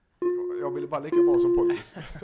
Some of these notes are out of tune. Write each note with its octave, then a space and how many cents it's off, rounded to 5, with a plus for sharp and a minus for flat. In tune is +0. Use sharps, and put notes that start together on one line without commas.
F4 +40
F4 -5